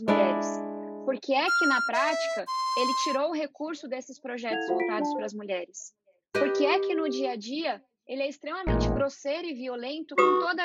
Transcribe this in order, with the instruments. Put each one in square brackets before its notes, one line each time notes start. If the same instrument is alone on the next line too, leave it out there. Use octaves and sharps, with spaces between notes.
[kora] G#3 D4 E4 D5
[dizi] F6
E5
C6
[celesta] E4 A4 F5 F#5 G#6 F7
F4 F#4 A4 C5 F5 F#5
F4 B6 D7
D4 D5 A5
C5
[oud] G4 B4 D#5
[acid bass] A1 [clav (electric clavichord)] A#2 G#3 D#4
[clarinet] F#4 [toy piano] G4 B4 D#6